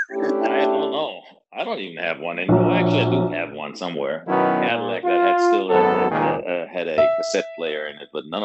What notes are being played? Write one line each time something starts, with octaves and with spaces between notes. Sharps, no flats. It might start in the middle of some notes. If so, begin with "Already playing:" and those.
A3 C#4 D4 E4 G4
A#1 F#3
B2 D#3 F#3 B3 C#4 E4
A#2
F4
G#1 F#2 F#3 B3 A4
C#2 A#2 D#3 A#3 G#4
E5